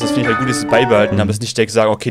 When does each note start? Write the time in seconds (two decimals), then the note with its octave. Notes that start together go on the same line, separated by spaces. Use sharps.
0.01 C#4 D4 F#7
0.24 D#6 F#6 A6 C#7
0.45 D3
0.69 F#4 A#5
0.94 G3 C#5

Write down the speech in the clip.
Das finde ich halt gut, dass sie es beibehalten haben, dass nicht direkt sagen, okay,